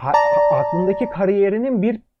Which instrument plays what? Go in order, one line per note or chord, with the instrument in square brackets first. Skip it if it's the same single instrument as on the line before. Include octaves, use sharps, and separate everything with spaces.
[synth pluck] D5 A5 A#5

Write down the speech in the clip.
aklındaki kariyerinin bir